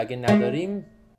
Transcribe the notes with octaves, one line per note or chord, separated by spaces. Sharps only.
G#3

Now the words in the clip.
اگه نداریم